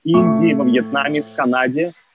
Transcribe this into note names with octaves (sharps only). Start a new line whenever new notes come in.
A2 F3 A3 E5 C#6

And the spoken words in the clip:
Индии, во Вьетнаме, в Канаде.